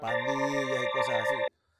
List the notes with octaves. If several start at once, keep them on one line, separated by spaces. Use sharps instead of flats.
C5 D5 A5 A#5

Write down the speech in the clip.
pandillas y cosas así.